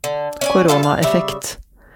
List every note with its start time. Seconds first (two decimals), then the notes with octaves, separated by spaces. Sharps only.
0.04 D3
0.41 C#4 D5 G#5
0.68 G3 A#3 F4 A4
0.83 F5
1.03 C#3 G3 E5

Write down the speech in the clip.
Koronaeffekt.